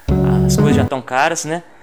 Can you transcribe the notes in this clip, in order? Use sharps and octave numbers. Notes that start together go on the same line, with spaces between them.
C#2 F#3
D3 G#3
E2 G#2 B3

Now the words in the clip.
as coisas já estão caras, né?